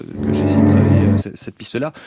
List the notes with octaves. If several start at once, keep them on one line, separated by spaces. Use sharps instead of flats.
D2 G2 C#3